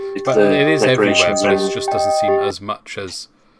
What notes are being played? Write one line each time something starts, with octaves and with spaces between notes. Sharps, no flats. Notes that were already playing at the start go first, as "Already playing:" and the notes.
Already playing: G4
D#5 G5
G4
D#5 G5
G4
D#5 G5
G4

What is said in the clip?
It's but it is everywhere, but it just doesn't seem as much as